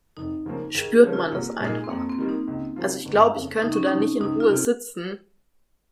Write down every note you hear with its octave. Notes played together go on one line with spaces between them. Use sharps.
F1 D#4
D#2 C#3 F3 A#3
D#2 G#4
G4
C#3 F3 G#3 C#4
F4
C2 A#3
A#2 G#3 D#4 G#4
C4
F2 A#3
C4
D#3 G3 A#3
D#4
C#2
C#3 F3 A#3 F4
G1
F2 C#3
C#2 D#4
C#4
D#4
C3 F3
C#2 D#4
F4
C3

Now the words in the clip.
spürt man das einfach. Also ich glaube, ich könnte da nicht in Ruhe sitzen,